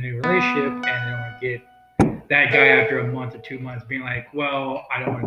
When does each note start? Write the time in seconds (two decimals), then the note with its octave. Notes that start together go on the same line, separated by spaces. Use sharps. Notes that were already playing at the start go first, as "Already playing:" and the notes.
0.24 B3
0.83 F#5
2.51 A4 A#4 E5 F#5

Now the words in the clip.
new relationship and they don't want to get that guy after a month or two months being like, well, I don't want to